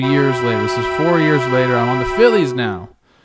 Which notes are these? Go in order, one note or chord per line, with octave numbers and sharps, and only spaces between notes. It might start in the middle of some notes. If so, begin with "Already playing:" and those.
F#4 E5 G5 B5